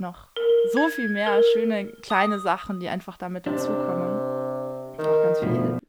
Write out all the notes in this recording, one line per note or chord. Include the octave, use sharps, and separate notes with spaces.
A#4
G#6
A#4
D#6
C3 D4
D#3
D2 B2 F3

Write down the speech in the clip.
noch so viel mehr schöne kleine Sachen, die einfach damit dazukommen auch ganz viel,